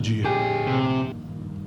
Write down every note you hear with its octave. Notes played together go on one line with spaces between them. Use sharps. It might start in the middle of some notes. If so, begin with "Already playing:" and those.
D2 G4 G#4
C3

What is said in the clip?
dia.